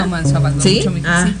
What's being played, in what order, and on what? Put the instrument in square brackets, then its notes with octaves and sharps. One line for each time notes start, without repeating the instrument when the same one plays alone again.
[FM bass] C#3